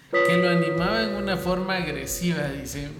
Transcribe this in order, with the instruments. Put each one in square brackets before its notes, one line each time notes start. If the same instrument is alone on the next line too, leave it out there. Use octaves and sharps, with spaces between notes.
[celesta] F4 B4 C#5 D#6 B6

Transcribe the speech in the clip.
Que lo animaba en una forma agresiva, dice.